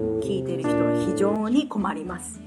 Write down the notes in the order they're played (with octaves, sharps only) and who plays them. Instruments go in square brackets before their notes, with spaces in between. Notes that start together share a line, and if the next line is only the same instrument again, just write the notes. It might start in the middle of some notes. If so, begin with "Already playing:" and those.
Already playing: [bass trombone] A2
C3
[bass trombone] A#2 [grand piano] D4
[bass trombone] A2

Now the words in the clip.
聞いている人は非常に困ります。